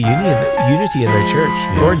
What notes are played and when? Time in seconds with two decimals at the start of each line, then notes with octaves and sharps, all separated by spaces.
0.03 C#2 F5 G5
0.23 C#5
0.57 G#5 A5
1.07 F3 G#3 B5
1.75 E3 D#4 C6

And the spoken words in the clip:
uni in the, unity in their church, according